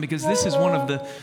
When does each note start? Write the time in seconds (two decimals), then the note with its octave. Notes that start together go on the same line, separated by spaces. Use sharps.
0.23 D#4
0.32 B4
0.41 D4
0.50 C#4